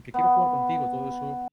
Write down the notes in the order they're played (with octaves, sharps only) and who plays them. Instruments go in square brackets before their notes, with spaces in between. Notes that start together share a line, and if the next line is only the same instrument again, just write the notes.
[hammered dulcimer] B3